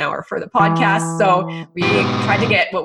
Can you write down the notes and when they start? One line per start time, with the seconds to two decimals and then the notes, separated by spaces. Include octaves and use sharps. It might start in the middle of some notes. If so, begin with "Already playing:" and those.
0.59 E3
1.82 G#2 B2 G4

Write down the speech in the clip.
hour for the podcast so we yeah. tried to get what